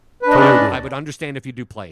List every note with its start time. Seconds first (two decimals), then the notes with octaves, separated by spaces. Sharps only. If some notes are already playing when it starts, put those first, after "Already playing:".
0.22 B4
0.27 D4
0.31 D#5
0.36 C#4
0.40 D5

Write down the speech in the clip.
Totally I would, agree. I would understand if you do play.